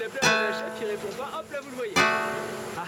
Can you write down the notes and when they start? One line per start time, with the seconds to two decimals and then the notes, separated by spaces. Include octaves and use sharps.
0.22 A3 B4 G#5 A5
1.96 A3 F#4 G#4 D5